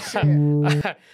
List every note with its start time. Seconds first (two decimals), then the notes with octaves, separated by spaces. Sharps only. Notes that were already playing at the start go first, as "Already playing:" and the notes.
0.23 D3